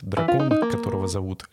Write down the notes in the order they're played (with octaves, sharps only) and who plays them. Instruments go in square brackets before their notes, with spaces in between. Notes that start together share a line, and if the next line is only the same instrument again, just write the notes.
[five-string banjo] E3
F4
D#4
D#4
A#3